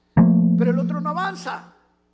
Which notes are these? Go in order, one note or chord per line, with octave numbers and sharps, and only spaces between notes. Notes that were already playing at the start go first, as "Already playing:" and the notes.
F3 A3 A#3